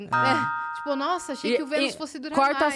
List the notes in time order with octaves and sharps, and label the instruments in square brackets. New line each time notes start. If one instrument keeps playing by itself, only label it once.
[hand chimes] A#5 D#6 F6 G6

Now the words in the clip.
né? Tipo, nossa, achei E- que o Vênus fosse durar Corta mais.